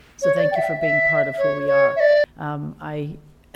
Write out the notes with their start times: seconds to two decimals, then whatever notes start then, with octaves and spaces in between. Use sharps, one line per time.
0.22 C#5
0.37 D5
0.51 G5
0.56 E5
0.80 E5
1.38 C#5
1.67 C#5
1.96 E5
2.00 D5